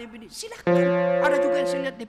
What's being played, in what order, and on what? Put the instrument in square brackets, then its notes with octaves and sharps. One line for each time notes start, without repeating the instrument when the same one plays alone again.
[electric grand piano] F3 [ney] C#5